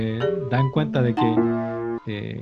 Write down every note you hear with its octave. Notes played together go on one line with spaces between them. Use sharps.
G4 G#4 D5
B5
A3
D#4 F#5 A5 C6
A#2 E5